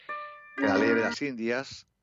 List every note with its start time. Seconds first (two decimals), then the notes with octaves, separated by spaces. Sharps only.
0.09 D5
0.58 C#4 G4 A#5
0.75 A#3 D#4 A#4